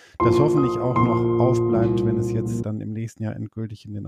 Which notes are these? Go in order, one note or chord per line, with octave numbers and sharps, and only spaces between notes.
A#1 A#2 F3 C6
D#6
A#1 A#2 F3 C6
C2 A#2 F3
A#2 F3